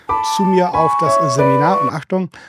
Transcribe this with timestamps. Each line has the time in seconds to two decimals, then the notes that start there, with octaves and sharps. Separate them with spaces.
0.09 A5 B5 D6
0.74 G#5 B5 C#6
1.06 C#5 E5
1.38 B4 D5 B5
1.71 C#6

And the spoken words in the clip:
zu mir auf das Seminar. Und Achtung,